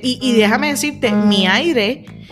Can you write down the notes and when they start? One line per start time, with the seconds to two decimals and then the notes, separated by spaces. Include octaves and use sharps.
0.21 G#3
1.04 G#3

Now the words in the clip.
y, y déjame decirte, mi aire